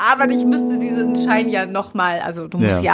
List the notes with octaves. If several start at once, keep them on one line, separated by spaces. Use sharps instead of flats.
E2 E3 A3 B3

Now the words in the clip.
Aber ich müsste diesen Schein ja nochmal, also du musst Ja.